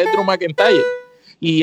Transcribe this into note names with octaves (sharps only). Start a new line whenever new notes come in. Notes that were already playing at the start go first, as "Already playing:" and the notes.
A4
B4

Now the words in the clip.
es Drew McIntyre. Y